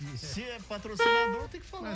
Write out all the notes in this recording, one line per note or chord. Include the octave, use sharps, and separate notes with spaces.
A#4